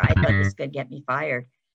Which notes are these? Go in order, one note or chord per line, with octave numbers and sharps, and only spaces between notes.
G#2
F#2
F2
C#3
G2